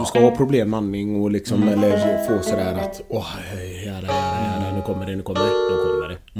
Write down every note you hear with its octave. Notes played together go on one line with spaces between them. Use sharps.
A#3
B3
C4
G#3
E4
F#4
A3
G3
C#3 C#4
D4 F#4 A4 A#4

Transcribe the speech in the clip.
du ska ha problem med andning och liksom eller få sådär att åh, jära, jära, jära, nu kommer det, nu kommer det. Då kommer det.